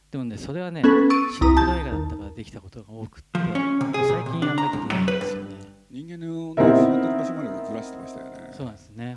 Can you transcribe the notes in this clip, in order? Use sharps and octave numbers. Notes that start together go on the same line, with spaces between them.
B3 C#4 A4 B4
C#6 E6 A6 D7 D#7
C2 E4 A#5 D#6
A5 G6
D#2
F3
C#4
C3
G#4
A#2
C3
D4
A#5
C2
F#3
B4
G2
B3 C4 D#4 E4 A#4 E5